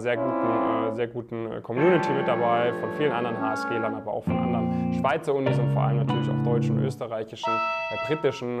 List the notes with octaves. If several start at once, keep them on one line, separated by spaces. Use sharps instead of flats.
C4 C#4 E4 F4 D5
G2 F3 G3 A3 A4 C#5
C#4
F2 A#2 C4
C#2 C#3 A#4 D5
A2 C#3 D4 B4 F#5 B5
E5 A#5 E6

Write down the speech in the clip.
sehr guten, äh, sehr guten äh, Community mit dabei, von vielen anderen HSG-Lern, aber auch von anderen Schweizer Unis und vor allem natürlich auch deutschen, österreichischen, britischen